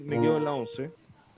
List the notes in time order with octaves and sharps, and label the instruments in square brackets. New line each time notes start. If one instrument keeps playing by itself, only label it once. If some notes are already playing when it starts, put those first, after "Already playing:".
[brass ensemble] A#2 [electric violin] A#4